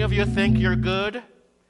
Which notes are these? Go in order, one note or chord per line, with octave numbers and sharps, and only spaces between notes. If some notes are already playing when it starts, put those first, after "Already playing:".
Already playing: C2 B2
A3
B3
A3
C2 B2